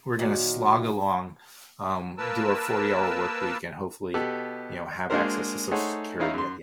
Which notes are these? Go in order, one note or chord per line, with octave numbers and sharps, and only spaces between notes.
A#2 D#3 F#3
A#3 A#4 B4 A5 E6
B2 B3 G4 A4 F#6
G#3 A#3 D4 F#4 A#4 C5
A3 D#4 G#4 C5 C#5 F#5
E2 C#4 D#4 E4 F5 A#5
F#2 C6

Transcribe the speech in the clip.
we're going to slog along, um, do our 40 hour work week and hopefully, you know, have access to social security at the